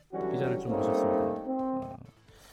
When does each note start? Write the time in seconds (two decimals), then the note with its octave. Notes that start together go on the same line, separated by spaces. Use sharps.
0.12 D3 E3 F#3 G3 C#4 F#4
0.68 G3 A3 A#3 C4 C#4 D#4
1.45 C4